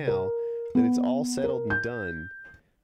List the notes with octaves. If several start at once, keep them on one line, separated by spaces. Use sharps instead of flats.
A#4
B3
A#4
G6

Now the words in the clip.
now that it's all settled and done,